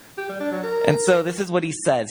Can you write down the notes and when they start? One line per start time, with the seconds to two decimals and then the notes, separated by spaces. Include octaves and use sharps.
0.18 G4
0.29 G3
0.40 D4
0.52 F#3
0.63 A#4